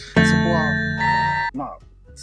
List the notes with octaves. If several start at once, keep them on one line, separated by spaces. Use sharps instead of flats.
F2 D3 A3 G6 A6 A#6
A#5 A6 B6